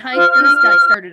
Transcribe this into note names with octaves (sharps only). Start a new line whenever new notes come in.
F4 C5 F6
D4
F4 C5